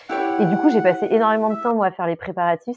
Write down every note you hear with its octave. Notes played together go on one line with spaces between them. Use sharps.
E4 G4 C#5 F#5
E5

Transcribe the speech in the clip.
et du coup, j'ai passé énormément de temps moi à faire les préparatifs.